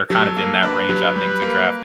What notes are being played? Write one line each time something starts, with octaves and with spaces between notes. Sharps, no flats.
F#3 A4
A#3
D4 B4
F#3
G3 B4
A#3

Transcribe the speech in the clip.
are kind of in that range. I think to draft